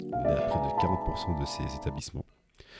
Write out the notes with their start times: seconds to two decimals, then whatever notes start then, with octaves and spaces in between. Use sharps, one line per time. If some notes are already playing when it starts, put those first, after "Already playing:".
Already playing: D3 F#3 A#3
0.12 F5
0.25 B2 G#3 B3 D5 E5
0.51 G#5 A#5
0.78 A5 B5